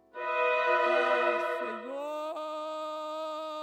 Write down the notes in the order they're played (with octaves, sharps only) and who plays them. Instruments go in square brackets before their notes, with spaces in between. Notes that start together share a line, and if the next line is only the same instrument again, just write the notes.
[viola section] F4 B4 D#5 E5